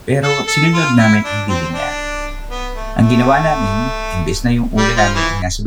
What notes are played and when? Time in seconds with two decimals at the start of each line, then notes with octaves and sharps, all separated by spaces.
0.23 A4
0.48 A4
0.74 F4
0.98 E4
1.24 D4
1.49 C4
1.74 D4
2.50 B3
2.75 A3
3.01 A3
4.77 G3
4.96 F3
5.15 E3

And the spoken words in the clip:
pero sinunod namin ang bili niya. Ang ginawa namin, imbes na yung ulo namin ang nasa